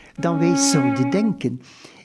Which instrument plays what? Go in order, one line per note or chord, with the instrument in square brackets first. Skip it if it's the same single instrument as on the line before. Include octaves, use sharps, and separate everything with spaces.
[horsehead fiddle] C#4